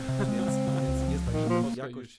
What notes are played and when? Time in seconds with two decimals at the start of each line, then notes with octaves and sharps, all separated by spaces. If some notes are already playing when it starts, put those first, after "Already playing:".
Already playing: C4
0.08 C3
0.28 G#3
0.48 C#3
0.68 C#3
0.88 C#2
1.08 F3
1.27 A#2
1.33 D#3
1.47 F3 A#3